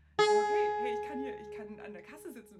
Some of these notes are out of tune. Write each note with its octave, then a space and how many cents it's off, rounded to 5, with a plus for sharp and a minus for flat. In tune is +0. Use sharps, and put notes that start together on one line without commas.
G#4 +15